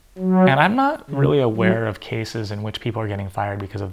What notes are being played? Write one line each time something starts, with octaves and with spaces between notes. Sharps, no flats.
F#3
C#3
F#3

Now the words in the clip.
And I'm not really aware of cases in which people are getting fired because of